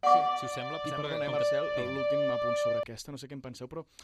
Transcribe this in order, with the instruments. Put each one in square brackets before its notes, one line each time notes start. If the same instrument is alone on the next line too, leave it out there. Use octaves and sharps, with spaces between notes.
[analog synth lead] D5 [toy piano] F#5 D6